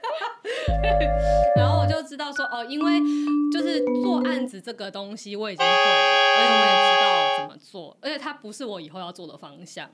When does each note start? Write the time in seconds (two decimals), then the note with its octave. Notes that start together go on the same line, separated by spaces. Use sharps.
0.68 G#1 C#5 D5 F5
1.56 G2
2.36 F#6
2.81 D4
3.27 D4
3.59 C5
3.74 B4
3.87 B3
4.04 B3
4.21 C5
5.61 G#4 C#5 G5